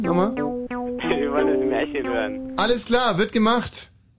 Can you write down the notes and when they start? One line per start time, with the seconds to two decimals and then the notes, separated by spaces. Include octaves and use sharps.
0.04 E3 C4
0.37 D3 B3
0.71 B3
1.04 E3 B3
1.37 C3 D4
2.04 C4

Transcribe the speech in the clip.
Nochmal? wir wollen das Märchen hören. Alles klar, wird gemacht.